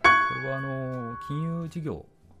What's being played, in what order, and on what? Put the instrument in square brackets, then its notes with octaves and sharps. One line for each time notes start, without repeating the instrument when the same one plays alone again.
[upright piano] C#6 F#6 G#6 C#7